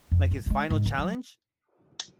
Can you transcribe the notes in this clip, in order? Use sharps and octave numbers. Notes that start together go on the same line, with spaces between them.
F2
G2
G2 G#3
G#2
D#3
F#3